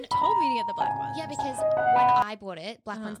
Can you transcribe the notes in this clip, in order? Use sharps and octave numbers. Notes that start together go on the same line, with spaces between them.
B5
A#5
G#5
G#5
D#5
F#5
B5